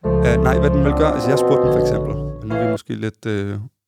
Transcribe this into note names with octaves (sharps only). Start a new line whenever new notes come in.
C#2 F3 G#3 A3
F3 B3 C4 D4
B2
A#1 D3 C#5
E3 E4 C#5 F5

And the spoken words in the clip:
Uh, nej, hvad den vil gøre, altså jeg spurgte den for eksempel, og nu er vi måske lidt uh,